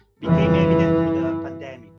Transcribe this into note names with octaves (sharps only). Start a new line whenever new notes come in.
G1 F2 C#3 E3